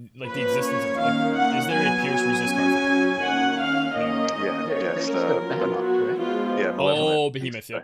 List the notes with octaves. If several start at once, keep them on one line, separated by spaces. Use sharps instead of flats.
F3 A#3 C#4 B4
C#5
D#3 A#3 C#4 F5
F#5
F#3 B3 G#5
G#5
F#3 C#4
D#3 A#3 C#4 F#5
F5
D#3 A#3 C#4 D#5
F3 A#3 C#4 C#5
A#4
F#3 B3 F4
F#4
F3 G#3 B3 F4